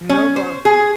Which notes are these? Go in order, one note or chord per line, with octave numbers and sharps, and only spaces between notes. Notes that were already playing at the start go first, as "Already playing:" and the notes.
C#4
C5
G#4